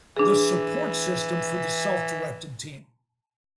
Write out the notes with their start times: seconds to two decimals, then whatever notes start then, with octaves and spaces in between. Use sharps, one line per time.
0.17 E3 D4 G#4